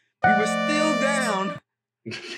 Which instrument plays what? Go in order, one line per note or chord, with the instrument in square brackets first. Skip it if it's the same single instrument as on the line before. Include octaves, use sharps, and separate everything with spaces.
[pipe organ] F3 A3 D#5 [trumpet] D5 [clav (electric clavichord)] F#5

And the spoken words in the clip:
we were still down